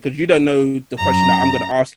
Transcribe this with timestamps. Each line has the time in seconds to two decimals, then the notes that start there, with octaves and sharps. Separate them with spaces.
0.98 F#2 A#5